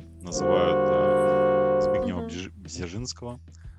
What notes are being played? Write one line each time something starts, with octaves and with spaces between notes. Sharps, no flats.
D3 G3 A#3 F#4 C5